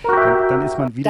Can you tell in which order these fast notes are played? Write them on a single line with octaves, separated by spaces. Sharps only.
A#4 F#4 G4 E5 G5